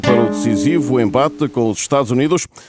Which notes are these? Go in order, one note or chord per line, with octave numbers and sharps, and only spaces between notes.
G#3 D4